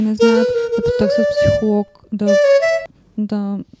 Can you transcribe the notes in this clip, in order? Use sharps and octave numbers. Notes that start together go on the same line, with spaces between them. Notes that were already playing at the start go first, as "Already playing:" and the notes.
A#4
B4
A#4
A#4
A#4
B4
C#5
D5
D5
D5
C#5
E5